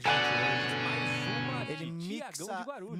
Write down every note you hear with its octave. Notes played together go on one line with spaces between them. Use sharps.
B2 D3 C#4 A4 D5 F#5 G#5